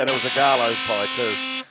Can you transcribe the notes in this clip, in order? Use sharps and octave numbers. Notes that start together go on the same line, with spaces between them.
C4 F#5